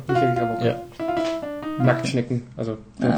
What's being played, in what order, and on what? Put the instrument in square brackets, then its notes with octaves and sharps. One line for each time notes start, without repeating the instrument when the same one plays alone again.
[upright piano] F#4
F4
F4
E4
F4
E4
D4
D#4
F4
E4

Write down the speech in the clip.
Michael Grabocker. Ja. Nacktschnecken, also der Ah.